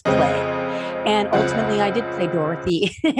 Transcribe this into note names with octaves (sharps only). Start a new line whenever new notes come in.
F2 C#3 G#3 C4 D#5
C#2 C#3 F3 C4 F#5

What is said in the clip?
play. And ultimately, I did play Dorothy.